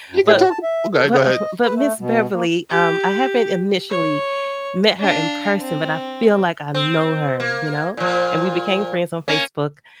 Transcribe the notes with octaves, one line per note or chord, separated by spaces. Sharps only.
F#2
A2
A5
E5
A4
C#3
D#5
B4
A3
B2
A#3
G4
C#5
D4 F5
C4
C4
A#3
A#2 F3
A#3 C#4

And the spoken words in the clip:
You But- can talk. Okay, go ahead. But Miss Beverly, um, I haven't initially met her in person, but I feel like I know her, you know, and we became friends on Facebook